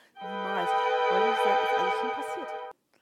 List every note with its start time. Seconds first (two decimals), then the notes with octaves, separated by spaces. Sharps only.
0.20 A4 B4 D#5 G5